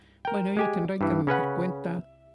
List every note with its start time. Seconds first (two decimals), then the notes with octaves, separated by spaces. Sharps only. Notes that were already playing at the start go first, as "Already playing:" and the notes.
0.25 A#4 G5
0.57 G#3 G4 G#5
1.01 G2 E3
1.27 C#3 C#4 B4 F#5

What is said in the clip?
Bueno, ellos tendrán que rendir cuenta